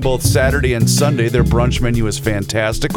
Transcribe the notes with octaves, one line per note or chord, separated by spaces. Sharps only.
A#1 G2 A#2 C#4
D1 G#1 D2 B3
B2 F#3
C2 D3 F3 G#3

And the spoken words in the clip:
both Saturday and Sunday. Their brunch menu is fantastic.